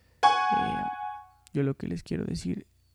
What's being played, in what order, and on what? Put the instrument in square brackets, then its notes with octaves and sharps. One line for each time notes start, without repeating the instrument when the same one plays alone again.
[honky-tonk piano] F#5 G#5 C#6